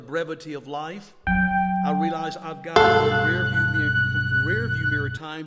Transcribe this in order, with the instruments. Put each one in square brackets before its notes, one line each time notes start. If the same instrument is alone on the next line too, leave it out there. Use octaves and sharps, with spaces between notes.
[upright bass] F#3 [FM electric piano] G5
[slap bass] B1 G2 A3 [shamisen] A4 F5 [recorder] F#6